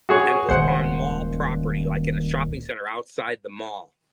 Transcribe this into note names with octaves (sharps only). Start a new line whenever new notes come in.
F#4 G#4 C#5
D#1 C#2 D#3 C5 F#5